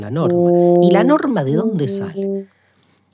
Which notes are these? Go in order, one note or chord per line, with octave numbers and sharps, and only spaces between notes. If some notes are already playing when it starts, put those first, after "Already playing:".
F3
A3
G3
G3